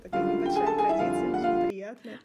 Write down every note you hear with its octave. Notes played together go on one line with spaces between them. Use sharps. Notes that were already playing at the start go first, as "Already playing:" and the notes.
F#2 D3 G3 F4 F5
G5
G#4 G#5
A4 A5
G#4 G#5
E4 E5
F2 D3 G3 F4 F5
F#5
F4 F5